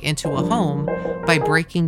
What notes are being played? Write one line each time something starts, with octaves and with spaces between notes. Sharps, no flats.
C5
G2 F3 A#4
C5
C5
A#4
G#4